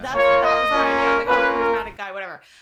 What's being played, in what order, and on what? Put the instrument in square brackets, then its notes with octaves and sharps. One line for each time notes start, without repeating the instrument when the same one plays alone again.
[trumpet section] A#3 F4 C#5
D#5
A#3 C#4 F4
A#4
A#3 C#4 F4 B4
A#4